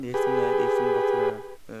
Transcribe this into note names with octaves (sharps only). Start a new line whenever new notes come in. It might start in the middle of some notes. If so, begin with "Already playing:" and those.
G4 G#4 B4